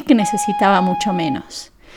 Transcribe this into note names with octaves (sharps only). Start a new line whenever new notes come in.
G#5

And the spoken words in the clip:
que necesitaba mucho menos.